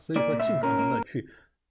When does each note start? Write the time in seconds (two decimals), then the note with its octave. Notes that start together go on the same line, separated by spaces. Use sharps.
0.16 A#3 D5
0.32 A#2
0.40 E5
0.47 A#2
0.63 C#4 A#4
0.79 A#3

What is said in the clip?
所以说，尽可能的去